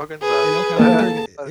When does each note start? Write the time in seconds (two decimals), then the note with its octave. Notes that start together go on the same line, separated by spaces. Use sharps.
0.22 G#4 B4
0.79 A#3 A4 A5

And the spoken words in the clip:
organizado. Ele é um cara muito organizado.